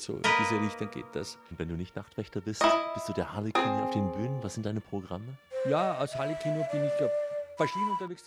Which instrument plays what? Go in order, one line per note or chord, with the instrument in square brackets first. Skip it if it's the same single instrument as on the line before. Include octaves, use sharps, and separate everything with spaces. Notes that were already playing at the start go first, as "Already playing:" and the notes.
[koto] A#3 A#4 B4 D#5
[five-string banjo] E4 D#5
C4 G#4
[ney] C5
D#5
E5
D5
B5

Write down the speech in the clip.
So in diese Richtung geht das. Und wenn du nicht Nachtwächter bist, bist du der Harlekin hier auf den Bühnen? Was sind deine Programme? Ja, als Harlekin bin ich verschieden unterwegs.